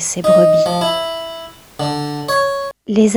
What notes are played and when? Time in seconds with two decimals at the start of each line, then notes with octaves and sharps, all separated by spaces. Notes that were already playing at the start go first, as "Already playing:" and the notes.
0.24 D#4
0.66 F3
0.81 E4
1.80 D3
2.29 C#5